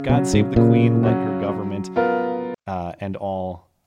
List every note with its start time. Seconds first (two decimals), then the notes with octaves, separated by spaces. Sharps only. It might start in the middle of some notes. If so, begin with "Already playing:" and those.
Already playing: C#3
0.09 B2 F#3 C#4 F#4
0.33 G#2
0.56 A#2 C#3
1.03 F#3 C#4 F#4
1.49 F#3
1.96 B3 F4 A#4